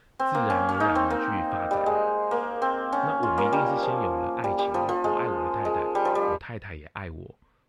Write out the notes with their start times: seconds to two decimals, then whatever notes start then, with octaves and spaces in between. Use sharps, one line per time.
0.20 C4
0.35 A#3
0.50 C#4
0.69 C#4
0.80 D#4
0.95 C4
1.10 A#3
1.71 G3
1.86 G#3
2.31 A#3
2.62 C4
2.93 C#4
3.23 F4
3.38 A#3
3.53 G3
3.83 F3
4.44 G3
4.59 G3
4.74 F3
4.89 F3
5.04 G#3
5.65 G#3
5.95 G3
6.05 F3
6.15 G3